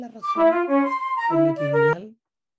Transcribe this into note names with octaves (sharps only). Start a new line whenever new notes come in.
D6
E4
F4
C#4
C6
C6
A#5
E4
D5
A#4